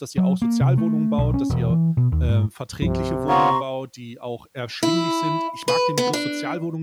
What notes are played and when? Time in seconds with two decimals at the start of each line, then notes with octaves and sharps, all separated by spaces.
0.18 F#3
0.42 A#3
0.60 C3
0.78 A3
1.18 B1
1.34 C#4
1.49 E1
1.70 E3
1.97 B2
2.12 D#2
2.29 G#2
2.82 C2 G2 C3 F3
3.28 B3 F4 C#5 A#5 C6 C#6
4.83 E4
5.68 B4
5.98 B3
6.13 D4